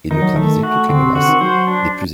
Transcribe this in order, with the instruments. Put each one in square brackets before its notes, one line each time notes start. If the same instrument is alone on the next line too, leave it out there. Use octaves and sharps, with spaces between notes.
[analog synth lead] D#3 [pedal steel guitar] D#4
[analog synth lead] F#3
[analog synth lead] D#3 [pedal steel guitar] A3
[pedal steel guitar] F#4
[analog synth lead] D3 [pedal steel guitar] C4
[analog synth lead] C3
[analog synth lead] D3 [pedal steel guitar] F#4
[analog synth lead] D#3
[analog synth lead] F#3 [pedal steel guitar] C5
[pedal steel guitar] D4